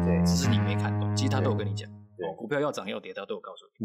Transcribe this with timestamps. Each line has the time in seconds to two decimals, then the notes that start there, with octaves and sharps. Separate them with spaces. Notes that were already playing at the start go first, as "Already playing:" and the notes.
Already playing: F2
0.44 G#2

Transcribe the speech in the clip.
对，只是你没看懂。其实他都有跟你讲，哦，股票要涨要跌，他都有告诉你。